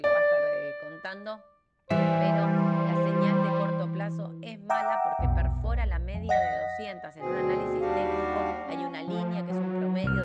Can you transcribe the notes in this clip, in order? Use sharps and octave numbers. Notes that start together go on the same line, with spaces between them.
D5
E3 G3 C5 E5
E5 F#5 G5 A#5 D6 E6
B1 F2 B2
B1
F2
D#5 F#5 A#6 B6
D2 B2 C4 G#4
D#2 G3 D4 F#4 G4 F5
C#4
F3
F#3
C2 F6